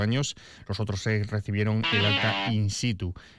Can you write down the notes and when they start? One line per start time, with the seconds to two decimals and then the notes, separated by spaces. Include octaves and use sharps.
1.84 E3
1.92 A#3
2.01 E3
2.09 C#4
2.17 G2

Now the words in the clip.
años, los otros seis recibieron el alta in situ